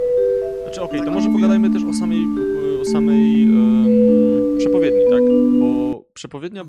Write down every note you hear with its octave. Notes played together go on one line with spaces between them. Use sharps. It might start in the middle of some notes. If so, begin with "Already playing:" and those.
Already playing: B4
G4
E5
E5
D4
A3
A3
D4
A3
D4
G4
G4
A3
A3
A3
A3
B4
D4
D4
B4
B4
B3
D4
D4